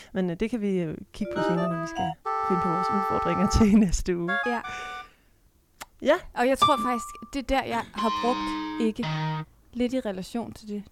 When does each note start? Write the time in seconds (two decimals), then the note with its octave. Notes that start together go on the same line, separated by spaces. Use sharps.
1.21 F4 D5
1.36 D#4 E4 G4 G#5 F#6
1.57 D5 E5 A5 D#6
1.70 E4
1.96 F5 F#5 A#5
2.25 G4 A4
4.28 C#5 F5
4.43 G#5 D#6
4.64 F#5 D6
6.62 D6
7.98 D#4 C6
9.03 D#3